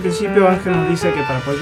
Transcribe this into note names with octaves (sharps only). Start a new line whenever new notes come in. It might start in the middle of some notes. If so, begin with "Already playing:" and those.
A4
G3
F#4
G#4
A5